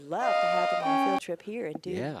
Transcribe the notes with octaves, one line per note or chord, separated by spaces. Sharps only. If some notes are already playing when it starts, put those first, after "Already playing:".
D#5 F5
C#4 G5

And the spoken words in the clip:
love to have them on a field trip here and do Yeah.